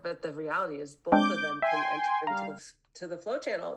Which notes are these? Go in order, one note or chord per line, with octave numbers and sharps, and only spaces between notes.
G#3 C4 D4 D6 G6
E5 G5 G#5 C6
G3 F5 A#5